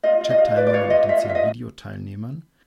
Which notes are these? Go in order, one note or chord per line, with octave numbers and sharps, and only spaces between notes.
F4 D#5
F4
D#5
F4
B4 D5
D5
F4 C#5
F4 D#5
F4 E5
F4 E5
D#5